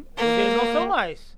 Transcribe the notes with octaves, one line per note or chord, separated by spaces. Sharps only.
A#3